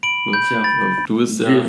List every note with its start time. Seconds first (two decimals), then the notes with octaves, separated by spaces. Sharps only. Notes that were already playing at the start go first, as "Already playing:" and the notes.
0.03 B5 D7 F#7
0.33 B5 G6
0.64 B5 A6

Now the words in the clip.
Ne? Tja, du bist ja.